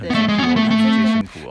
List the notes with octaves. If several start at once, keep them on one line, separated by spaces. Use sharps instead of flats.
B3
A3
G#3
C#4
B3
A3
A3